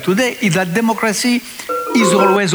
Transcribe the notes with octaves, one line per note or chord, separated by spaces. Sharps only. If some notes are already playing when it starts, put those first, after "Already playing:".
B4
F4 A4
F#4 G4 C5 C6 C#6
F#4 B4 C#5 D5 G5 A#5